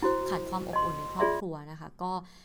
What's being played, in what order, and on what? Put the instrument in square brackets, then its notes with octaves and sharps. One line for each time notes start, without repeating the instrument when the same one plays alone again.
[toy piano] E4 F#4 C5
D#5 C6
F4 G#4 D5 E5 C6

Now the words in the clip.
ขาดความอบอุ่นในครอบครัวนะคะ ก็